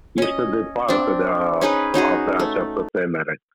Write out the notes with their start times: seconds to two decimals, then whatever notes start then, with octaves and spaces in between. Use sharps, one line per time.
0.18 C#4 D#5
0.88 C4 D4
1.61 C#4 D#4 G#4 B4
1.94 C#4 D#4 F#4 G#4
2.40 A3